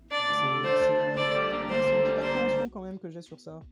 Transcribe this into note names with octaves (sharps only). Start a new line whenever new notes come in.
D4 D5
D2
D3
A3 C5
D4
D2
D3 D5
G3
A#3
D2 C5
D3
G3
A#3 C5
D2